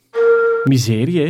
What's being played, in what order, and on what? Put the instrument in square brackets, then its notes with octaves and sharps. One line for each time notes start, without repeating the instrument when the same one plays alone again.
[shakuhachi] A#4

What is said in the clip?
Miserie, hè?